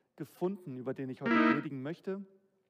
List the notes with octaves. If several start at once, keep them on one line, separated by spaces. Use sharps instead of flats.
A#3 D#4 E4